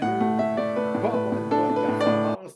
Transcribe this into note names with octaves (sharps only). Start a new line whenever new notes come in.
A2 F#5
A3 F#5
A3 E5
A3 D5
A3 B4
A2
A2 B4
A2
D4 A4
D4
B4
A2
D5
A2